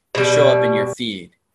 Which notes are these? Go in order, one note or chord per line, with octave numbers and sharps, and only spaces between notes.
B2 G3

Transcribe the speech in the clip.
to show up in your feed.